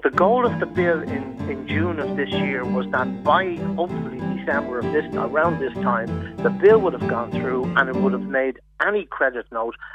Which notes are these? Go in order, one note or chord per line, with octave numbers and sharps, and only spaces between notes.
D2 D3 G3
E3 A3 D4 F4
A2 F3 C4 F4
A#2 A3 C4
F2 D3 A3
G2 D3 A3
C3 G3 D4 G4
C3 E3 G3 D4 G4
D3 G3 A#3
A#2 G3 C4
D2 C3 G3 C4 F4
E2 E3 G3
D2 C3 E3 A3
E3 G3 C4
E2 E3 A#3 E4
D3 F3 A#3 E4 G4
C3 E3 A3 D4 G4
E2 E3 A#3
D2 C3 G3
F2 E3 A3
C3 E3 G3 C4
D2 D3 F3 A3 C4
A2 E3 A3 E4 G4
A#2 F3 A#3 D4 G4
D2 D3 F3
D3 G3 A#3 D4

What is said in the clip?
The goal of the bill in, in June of this year was that by hopefully December of this around this time, the bill would have gone through and it would have made any credit note,